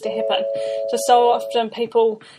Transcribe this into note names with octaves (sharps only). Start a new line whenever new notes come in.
A4 C#5 E5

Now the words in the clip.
to happen. So, so often people,